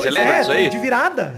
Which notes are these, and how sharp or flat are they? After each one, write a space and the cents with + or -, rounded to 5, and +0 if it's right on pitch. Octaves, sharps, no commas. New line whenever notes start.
F#4 +0 D#5 +0 G#5 +0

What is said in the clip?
Você Pois lembra é, disso aí? De virada.